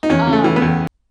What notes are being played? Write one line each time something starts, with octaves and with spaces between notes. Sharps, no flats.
D#4
E2 C#4
C#3
A3
E3
B3
E2